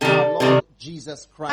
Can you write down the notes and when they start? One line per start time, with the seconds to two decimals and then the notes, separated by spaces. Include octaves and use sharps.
0.01 C3 D#3 G3 A4
0.40 C3 D#3 G3